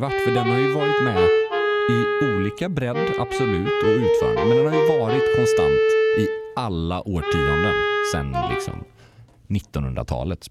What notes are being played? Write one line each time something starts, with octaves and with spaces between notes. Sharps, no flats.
G4
F#4
G4
G#4
F#4 A4
F4 G#4
A#3 G4
G4
G#4
A4
A#4
A4
F4 G4 A#4
F4 G4 A#4
F#4 A4
G#4
F4
F#4
G4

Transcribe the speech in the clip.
varit, för den har ju varit med i olika bredd, absolut, och utförande. Men den har ju varit konstant i alla årtionden sedan liksom 1900-talets